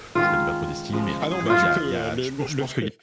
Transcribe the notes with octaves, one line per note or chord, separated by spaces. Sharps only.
D#3 G#3 C#4 F4
C#3 F3 G#3
G#4
F4